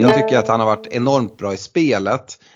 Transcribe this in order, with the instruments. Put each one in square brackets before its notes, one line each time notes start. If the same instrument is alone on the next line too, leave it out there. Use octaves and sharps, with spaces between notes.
[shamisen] A3 A4 D#5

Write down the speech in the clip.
jag tycker att han har varit enormt bra i spelet.